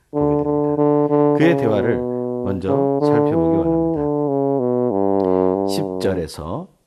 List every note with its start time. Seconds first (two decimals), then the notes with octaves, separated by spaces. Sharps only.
0.14 D3
0.45 D3
0.77 D3
1.09 D3
1.41 C#3
1.73 B2
2.68 C#3
3.01 D3
3.32 E3
3.64 E3
3.96 D3
4.28 C#3
4.60 B2
4.91 G2
5.23 F#2
5.55 G2
5.87 F#2